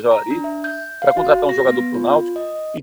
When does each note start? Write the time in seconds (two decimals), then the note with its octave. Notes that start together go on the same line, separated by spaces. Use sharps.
0.11 A#5
0.31 D4
0.44 E5
0.64 G6
1.02 F5
1.17 F#4
1.49 A#6
1.68 B3
1.94 F4
2.36 D#5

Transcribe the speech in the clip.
Javari, para contratar um jogador para o Náutico. E